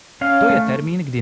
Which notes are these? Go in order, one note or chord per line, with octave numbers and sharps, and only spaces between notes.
C#4 F5
A3